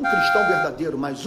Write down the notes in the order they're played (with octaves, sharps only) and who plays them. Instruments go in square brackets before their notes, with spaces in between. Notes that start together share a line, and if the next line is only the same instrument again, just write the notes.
[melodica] F5 G5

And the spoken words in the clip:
um cristão verdadeiro, mas